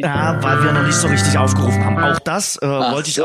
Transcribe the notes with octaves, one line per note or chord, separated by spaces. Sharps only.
A2 F3
D2
D3
D2
F3
D2
G2 G3
C2
C3
C2
G3
C2
E3